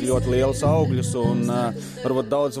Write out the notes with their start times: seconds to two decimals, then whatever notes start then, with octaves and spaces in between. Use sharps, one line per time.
0.12 A1
0.64 G#2 C3 E3 F3
1.24 C#3 G3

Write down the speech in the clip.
ļoti lielu lielus augļus un varbūt daudz